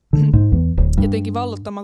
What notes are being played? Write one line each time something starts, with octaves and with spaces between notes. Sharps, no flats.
D3
G#2
E2
D1
G2